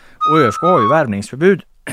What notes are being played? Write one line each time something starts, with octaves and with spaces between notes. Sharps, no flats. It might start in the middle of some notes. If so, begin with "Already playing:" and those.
D#6
E6
D#6
C#6